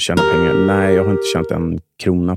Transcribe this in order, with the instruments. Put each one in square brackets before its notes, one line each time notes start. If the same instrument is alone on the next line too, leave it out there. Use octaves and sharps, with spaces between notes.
[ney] G4 [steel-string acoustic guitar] A#4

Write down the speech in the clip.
tjäna pengar. Nej, jag har inte tjänat en krona